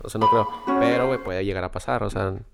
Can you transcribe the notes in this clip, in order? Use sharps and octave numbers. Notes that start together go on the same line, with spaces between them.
B5
C#4 F#4
C5